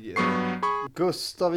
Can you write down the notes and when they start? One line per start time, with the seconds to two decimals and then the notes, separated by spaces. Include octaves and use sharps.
0.16 G2 F#3 B3 C#6 C7
0.63 G#4 B5 C#6